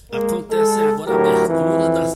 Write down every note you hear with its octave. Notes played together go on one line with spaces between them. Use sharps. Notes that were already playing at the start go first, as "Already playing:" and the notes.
G#3 A#3
G#3 A4
D2 A2 F#3 G4 A#4
F2 E3